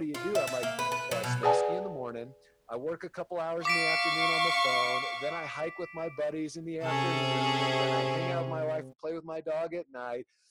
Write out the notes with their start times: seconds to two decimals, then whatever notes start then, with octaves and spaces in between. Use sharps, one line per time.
0.14 F4
0.35 E5
0.47 E5
0.63 A#3
0.79 B4
0.92 B4
1.11 F#3
1.24 B2
1.43 G#4 B4 D5 F#5 G#5 A5
3.65 F5 C#6 D6 B6 D7
6.82 C3 C#4 G#4 A4